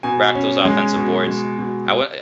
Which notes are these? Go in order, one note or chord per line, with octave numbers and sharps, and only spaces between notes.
B2 G#5
C#4
G#3
B2
G#3
B2